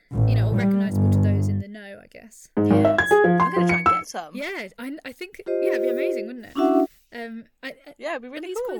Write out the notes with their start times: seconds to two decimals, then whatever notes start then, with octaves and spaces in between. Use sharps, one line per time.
0.13 A1
0.54 G3
0.90 G1
2.57 G#2
2.71 G#1
2.85 E5
2.98 G#6
3.11 G#4
3.24 F3
3.40 C6
3.56 F3
3.69 C#7
3.86 E6
5.46 F4 G4 C5 D#5
6.55 C#4 D4 E4 F#4 E5 F#5